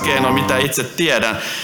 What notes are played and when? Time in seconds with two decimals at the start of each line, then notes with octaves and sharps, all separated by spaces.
0.01 G2 C6
0.07 A#5
0.16 G2 G5
0.22 A#5
0.30 G2 C6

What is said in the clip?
keino, mitä itse tiedän.